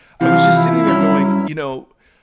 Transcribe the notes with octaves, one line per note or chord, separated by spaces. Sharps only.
C3 E3 F3 F5
E4
G2 F#3 C#4